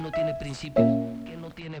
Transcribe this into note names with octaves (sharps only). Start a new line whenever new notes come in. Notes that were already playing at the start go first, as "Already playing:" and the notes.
Already playing: G#5
E5
A#2 A#3 C#4 E5